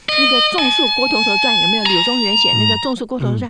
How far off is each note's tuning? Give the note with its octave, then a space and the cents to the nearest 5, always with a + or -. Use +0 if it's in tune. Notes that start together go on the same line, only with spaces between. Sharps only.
D#5 -30
G#5 +45
A#5 +15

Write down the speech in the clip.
那个种树郭头头传，有没有柳宗元写那个种树郭头头传？